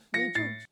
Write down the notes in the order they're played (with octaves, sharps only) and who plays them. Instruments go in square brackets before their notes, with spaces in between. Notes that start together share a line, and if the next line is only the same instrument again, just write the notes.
[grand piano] F3 A#6 C#7
A2 A6 C7